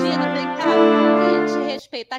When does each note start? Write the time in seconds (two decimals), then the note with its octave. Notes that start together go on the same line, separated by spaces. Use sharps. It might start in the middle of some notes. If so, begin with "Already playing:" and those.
Already playing: F3 C4
0.10 D4
0.61 D3 A3 D4 E4
1.12 F4